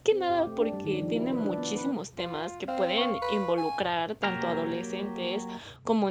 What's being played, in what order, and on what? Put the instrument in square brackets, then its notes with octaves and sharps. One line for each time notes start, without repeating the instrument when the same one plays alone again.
[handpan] C4
G4
A3
D4
G3
D#3
F3
E4
B4
D4
B3
B4
[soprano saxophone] F4
[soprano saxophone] C4 [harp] F5
[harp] F5 C#6
[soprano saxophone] B4
G#5
[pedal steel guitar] F#3 A#3 G4 A#5 F6